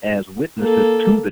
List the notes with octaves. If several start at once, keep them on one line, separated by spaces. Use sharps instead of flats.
A#3 A4